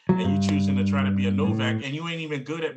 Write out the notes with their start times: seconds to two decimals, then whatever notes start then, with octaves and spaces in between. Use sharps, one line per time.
0.09 F#3
0.24 G2
1.44 A2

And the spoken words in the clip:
and you choosing to try to be a Novak, and you ain't even good at